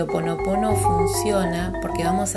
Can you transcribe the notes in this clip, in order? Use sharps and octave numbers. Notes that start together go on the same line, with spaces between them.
G4 G5
G4 G5
G4 G5
F#4 F#5
G4 G5
G#4 G#5
G4 G5
F4 F5
F4 F5
E4 E5
E4 E5
F4 F5
F#4 F#5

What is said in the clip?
oponopono funciona porque vamos